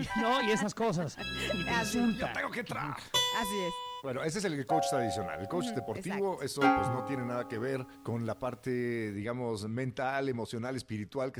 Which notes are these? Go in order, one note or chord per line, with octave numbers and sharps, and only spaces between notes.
G5 B5
C2 C3 F#3 E6 G#6
B4
C#5 F5 G5
C#4 G#4 C5 G5 A5